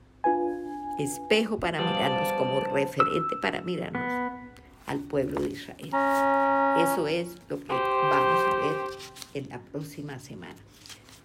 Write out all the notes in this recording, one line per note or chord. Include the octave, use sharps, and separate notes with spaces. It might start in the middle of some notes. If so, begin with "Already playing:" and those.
D4 F4 B4 G#5
G2 F3 G#3 B3 D5 A5 C6
E6
B3
C#4 A#5
G4 C5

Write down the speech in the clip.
espejo para mirarnos, como referente para mirarnos al pueblo de Israel. Eso es lo que vamos a ver en la próxima semana